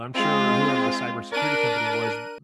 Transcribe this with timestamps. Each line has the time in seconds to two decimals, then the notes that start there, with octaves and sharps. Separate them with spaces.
0.14 G#3 C4 F4
1.32 D4 A#4 F#6 D#7